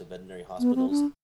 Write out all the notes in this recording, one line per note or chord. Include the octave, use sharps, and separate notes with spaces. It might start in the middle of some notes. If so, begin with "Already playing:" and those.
B3
C4
D4